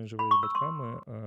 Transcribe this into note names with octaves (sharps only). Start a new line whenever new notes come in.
B5
C#6
E6
C6